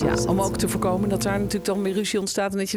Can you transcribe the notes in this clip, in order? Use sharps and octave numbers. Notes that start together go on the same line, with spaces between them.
B1 A2 A3 F4 B4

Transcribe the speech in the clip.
ja, om ook te voorkomen dat daar natuurlijk dan weer ruzie ontstaat en dat je